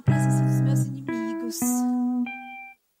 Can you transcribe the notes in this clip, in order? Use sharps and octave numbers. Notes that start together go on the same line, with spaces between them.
C3 G3 D#4 E5 G#5
E4
B3
G5